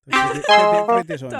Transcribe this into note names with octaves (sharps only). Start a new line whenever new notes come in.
C4 G4
G#3 G#5 C6 E6
A#3